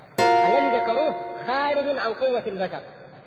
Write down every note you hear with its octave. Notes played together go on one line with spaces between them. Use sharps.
F4 F#4 A#4 F5